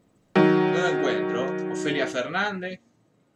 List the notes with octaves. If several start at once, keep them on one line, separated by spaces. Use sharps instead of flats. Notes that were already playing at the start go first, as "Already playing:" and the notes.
D#3 F#3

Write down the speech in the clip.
No lo encuentro. Ofelia Fernández.